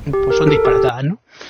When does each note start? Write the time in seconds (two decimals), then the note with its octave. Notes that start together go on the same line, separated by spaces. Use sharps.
0.13 G4
0.30 A#4
0.48 A4
0.65 G4